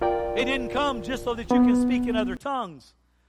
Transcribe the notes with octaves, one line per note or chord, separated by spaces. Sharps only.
F4 A#4 D5 G5
B3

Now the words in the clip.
It didn't come just so that you can speak in other tongues.